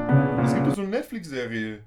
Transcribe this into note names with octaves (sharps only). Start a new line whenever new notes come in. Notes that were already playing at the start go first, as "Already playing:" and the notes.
Already playing: A#2 D4
C#3 B3
A#2 C#3